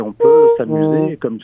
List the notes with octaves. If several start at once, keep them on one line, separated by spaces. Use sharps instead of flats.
A#4
D#3